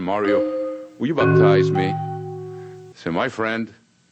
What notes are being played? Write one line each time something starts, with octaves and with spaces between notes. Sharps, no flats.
D#4 C5
A2 D#3 C#4 F#4
G5